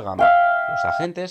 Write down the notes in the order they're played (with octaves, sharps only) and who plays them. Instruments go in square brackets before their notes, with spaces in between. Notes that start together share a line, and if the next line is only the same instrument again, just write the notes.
[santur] E5 F5 G5